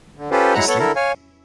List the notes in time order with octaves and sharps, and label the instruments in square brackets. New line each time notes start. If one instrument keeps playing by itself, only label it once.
[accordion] D3
C#4 F4 G4 A4 B4 C5
F#3 G#3 E4 F#5 A#5
B3 A4 C#5
D3 E4 A4 A#4
C#5 F5 G#5